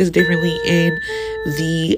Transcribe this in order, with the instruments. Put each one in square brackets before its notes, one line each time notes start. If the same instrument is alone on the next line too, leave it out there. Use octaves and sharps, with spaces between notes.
[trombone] A#4 [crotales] A6
[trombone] A4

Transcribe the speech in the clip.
us differently in the